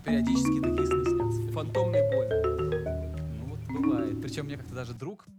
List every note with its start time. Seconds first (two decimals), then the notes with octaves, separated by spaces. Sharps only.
0.08 D#2 A#3
0.27 C4
0.35 C#3
0.45 D#4
0.63 D#2 F4
0.78 F#4
0.91 C#3 F#4
1.06 F4
1.20 A2
1.75 A2 C5
1.94 C#5
2.12 C5
2.31 D#2 A4
2.44 F#4
2.59 D#3 F#4
2.72 A#4
2.87 D#2
3.14 D#3
3.42 A2
3.70 C4
3.76 C#4
3.84 D#4
3.91 F4
3.98 A2 F#4
4.54 F2